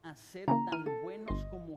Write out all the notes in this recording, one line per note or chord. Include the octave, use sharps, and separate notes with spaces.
C#3 E3 A#3 A#5
E3 F6 D#7
A4
G1 D#5 C6